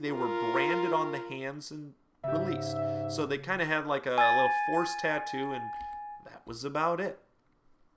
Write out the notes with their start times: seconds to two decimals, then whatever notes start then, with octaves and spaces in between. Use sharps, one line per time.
0.11 F4 A#4
2.23 G#2 C#3 G4 E5
4.18 G#5 A6